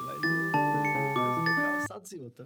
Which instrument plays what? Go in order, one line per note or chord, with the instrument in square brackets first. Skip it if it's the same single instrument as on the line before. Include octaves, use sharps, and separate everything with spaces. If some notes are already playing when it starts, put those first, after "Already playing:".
Already playing: [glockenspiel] D6
[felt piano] E3 [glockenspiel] A6
[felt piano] D3 [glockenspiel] A5
[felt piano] D3
[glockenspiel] C#7
[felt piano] C#3
[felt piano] B2 [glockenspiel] D6
[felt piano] E3
[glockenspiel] A6
[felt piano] D4